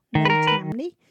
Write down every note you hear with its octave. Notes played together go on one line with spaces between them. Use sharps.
D#3
B4
A#4
B4